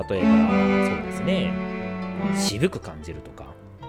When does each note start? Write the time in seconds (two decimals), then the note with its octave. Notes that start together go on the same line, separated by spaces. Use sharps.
0.18 A3 C#4
0.46 G3 B3
1.03 F#3 A3
2.16 E3 G3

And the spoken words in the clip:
例えばそうですね。渋く感じるとか。